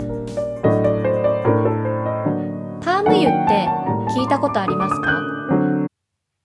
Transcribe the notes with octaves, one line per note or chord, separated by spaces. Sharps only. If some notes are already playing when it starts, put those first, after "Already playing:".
Already playing: A#2 G3 D4
A#4
D5
A2 F#3 A3 D4 D#5
D5
C5
D5
A2 A3 D4 A#4
A4
C5
D#5
D3 F#3 A#3 D4
D#3 F#3 A#3 D4 F#5
G5
A5
A5
A2 G3 A#3 A#5
A5
D6
C6
D6
D3 A3 D4 D#6
D6
D#6
G6
F#6
D3 F#3 C4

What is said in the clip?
パーム油って聞いたことありますか？